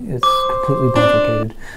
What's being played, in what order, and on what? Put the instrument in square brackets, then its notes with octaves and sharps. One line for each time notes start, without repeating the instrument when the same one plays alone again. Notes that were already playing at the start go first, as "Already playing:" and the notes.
[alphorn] C5 [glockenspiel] D6
[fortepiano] D4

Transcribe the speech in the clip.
It's completely bifurcated.